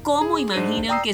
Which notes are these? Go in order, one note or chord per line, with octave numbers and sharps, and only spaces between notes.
G#4
G#2 D4 C5 D#7
D5 G5 A#5 D#6 E6 C7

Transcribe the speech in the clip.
cómo imaginan que